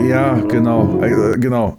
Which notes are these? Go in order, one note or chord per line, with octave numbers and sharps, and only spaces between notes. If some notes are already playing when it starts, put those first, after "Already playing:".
Already playing: G2 D#3 E4 F#4
D#4
D#4
D#4
F#2 C#3 F3 E4
F#4
E4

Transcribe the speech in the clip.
ja, oder? genau, äh, genau.